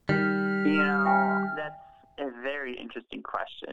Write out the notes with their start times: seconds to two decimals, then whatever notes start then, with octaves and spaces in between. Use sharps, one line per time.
0.09 D#3 G3 F6
1.05 E5 G5 G#5